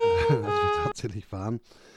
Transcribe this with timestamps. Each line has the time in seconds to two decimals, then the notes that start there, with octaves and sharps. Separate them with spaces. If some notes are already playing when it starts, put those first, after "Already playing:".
Already playing: A#4
0.45 G#4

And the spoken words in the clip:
äh, als wir tatsächlich waren.